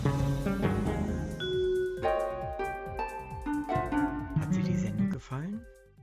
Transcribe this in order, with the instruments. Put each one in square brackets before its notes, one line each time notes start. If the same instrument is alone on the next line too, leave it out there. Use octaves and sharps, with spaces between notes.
[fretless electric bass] C#3
G3
G2 D#3 F#3 G#3
F1 D#2 G#3
[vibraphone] F#4
[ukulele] F4 C#5 D#5 G5
G4
A5
D4
F4 E5 F#5
C#4 D4
[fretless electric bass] D#3
F#3
G3